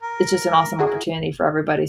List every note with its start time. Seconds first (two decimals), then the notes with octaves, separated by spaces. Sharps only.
0.02 A#4
0.79 E4 F#4 G#4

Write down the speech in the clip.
it's just an awesome opportunity for everybody.